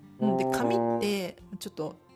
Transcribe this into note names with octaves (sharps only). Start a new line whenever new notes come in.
C3
A#2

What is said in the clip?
うん。で、紙って、ちょっと、